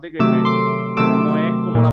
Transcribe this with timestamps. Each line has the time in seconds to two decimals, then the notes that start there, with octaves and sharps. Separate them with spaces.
0.19 C3 D#3 F#3 A3 D6 E6
0.45 C6 D6
0.97 C3 D#3 F#3 A3 D6 E6
1.75 A#2